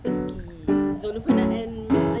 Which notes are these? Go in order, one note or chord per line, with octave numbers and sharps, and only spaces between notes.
D3 F#3 B3
D3 G3 D4
A2 F#3 A3 C#4 E4
F#2 C#3 E3